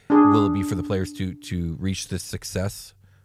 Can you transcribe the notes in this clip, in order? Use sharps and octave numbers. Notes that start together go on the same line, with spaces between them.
D4 G#4